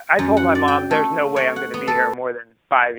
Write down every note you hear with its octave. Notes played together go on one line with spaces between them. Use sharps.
F#2
F#5
D5
G5
A3
C#5
F#5
B3
A4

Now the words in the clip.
I told my mom there's no way I'm going to be here more than five